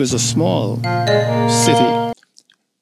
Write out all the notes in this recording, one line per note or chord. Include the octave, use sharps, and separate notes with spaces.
A#2 C#3 A3
F3 F5
G#3 D5 D#5
A#3
A#4 F5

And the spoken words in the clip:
was a small city.